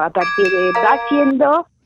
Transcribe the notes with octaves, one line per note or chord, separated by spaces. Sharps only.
D6 G#6 D7
E7
A#4 F5 A#5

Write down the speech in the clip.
a partir de, va siendo